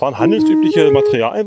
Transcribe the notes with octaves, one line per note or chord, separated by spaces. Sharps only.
E4
D#4
G#4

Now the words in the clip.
waren handelsübliche Materialien,